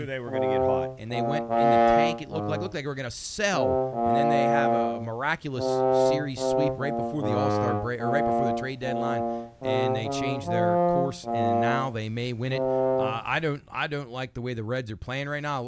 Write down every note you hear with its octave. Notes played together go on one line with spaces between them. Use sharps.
C3
A#2
A#2
G#2
C3
A#2
C3
C3
A#2
G#2
A#2
A#2
C3
C#3
F3
A#2
C3